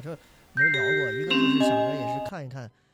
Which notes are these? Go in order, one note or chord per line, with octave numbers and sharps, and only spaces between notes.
G6 A#6 C7
G4
C4 C#4 G4
D#5 G#5